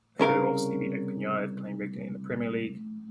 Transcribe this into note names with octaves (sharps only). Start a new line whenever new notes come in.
C2 C#3 A#4 F5